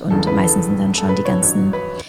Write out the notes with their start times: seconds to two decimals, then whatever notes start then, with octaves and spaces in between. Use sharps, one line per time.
0.10 E1 E2 C#3 E3 A4
0.27 B4
0.43 A4
0.98 A4
1.09 B4
1.25 C#5
1.41 A1 G2 F#3
1.73 B4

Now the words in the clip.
Und meistens sind dann schon die ganzen